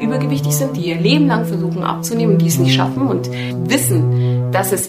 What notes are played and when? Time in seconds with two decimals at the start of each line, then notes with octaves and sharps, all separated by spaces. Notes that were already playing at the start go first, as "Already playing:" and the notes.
Already playing: D3
0.40 D3
0.83 E3
2.12 E3
2.55 C3
2.98 B2
3.85 B2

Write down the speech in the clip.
übergewichtig sind, die ihr Leben lang versuchen abzunehmen, die es nicht schaffen und wissen, dass es